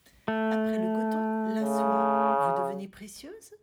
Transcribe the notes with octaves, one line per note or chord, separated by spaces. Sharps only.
A3
C#3